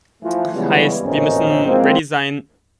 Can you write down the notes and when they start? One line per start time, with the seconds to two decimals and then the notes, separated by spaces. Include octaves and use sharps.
0.23 E3 F3 A3
0.53 C#3 E3 G3 G#3 B3
1.03 A1 F#2 A#2 C4 C#4 D#4
1.65 F3 G#3 A#3 C4